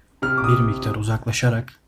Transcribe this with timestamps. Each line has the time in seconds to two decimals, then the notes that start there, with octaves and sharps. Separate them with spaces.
0.22 C3 F6
0.38 D6
0.44 D#6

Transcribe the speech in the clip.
bir miktar uzaklaşarak,